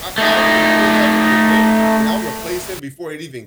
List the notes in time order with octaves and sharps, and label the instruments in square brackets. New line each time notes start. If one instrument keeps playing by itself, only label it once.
[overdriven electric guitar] A3 D#4